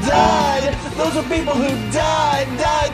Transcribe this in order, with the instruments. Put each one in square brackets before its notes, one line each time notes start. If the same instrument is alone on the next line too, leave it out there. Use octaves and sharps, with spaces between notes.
[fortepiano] G#2 F#3 A3 F#5 A5